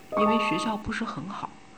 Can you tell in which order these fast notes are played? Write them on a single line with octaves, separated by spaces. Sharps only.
D#5 C#6 D#6 A5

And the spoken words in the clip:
因为学校不是很好，